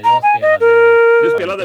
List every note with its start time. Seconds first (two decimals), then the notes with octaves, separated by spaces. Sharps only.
0.04 A#5
0.23 G#5
0.42 D#5
0.61 A#4